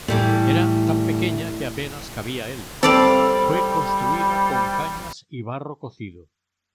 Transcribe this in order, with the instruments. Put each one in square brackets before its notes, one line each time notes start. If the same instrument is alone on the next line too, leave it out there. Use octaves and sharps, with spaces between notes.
[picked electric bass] A2 [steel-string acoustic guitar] E3 G3 A3
[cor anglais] G3 [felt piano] C4 [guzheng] A4 D5 F5